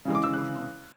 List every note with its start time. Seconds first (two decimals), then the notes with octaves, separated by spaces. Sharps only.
0.05 C#3 E3 G#3
0.15 D6
0.23 E6
0.33 F#6